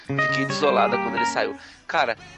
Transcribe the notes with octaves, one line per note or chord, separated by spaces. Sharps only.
C#3
D#5
C#3
G3 C#5
C5
G3
G#4
A#3 G4
C#4
A#4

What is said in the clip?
Fiquei desolada quando ele saiu. Cara,